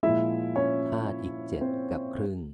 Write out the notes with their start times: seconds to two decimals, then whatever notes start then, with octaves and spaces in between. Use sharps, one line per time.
0.03 A#2 F3 G#3 E4 E5
0.56 C#4 C#5
1.61 C4 C5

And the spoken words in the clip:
ธาตุอีกเจ็ดกับครึ่ง